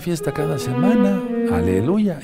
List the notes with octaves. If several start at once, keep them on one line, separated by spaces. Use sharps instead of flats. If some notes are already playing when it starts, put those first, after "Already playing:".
G#4
B3
A#3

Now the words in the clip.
fiesta cada semana, aleluya,